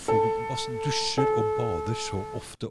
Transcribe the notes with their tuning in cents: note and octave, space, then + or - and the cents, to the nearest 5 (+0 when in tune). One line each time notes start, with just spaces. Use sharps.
A4 +10
A4 -30